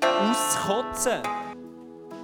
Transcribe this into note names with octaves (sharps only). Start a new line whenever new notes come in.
F3 A3 C4 D4
G#3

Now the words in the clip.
auszukotzen.